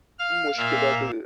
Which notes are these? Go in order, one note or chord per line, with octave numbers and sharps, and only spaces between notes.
F5 F6
A#2 E5 F5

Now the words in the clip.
اون مشکلات